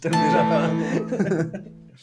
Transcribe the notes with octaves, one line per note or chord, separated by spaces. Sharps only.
E3 A3 A5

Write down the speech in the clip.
t'aime déjà pas.